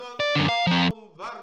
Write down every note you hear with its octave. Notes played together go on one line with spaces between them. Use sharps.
D5
F#2 D3
F5
F3 C4